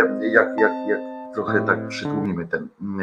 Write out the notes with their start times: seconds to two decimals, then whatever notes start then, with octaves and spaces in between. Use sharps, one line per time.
0.01 C4 C5 D#5
0.58 A5
1.48 A2
2.05 D3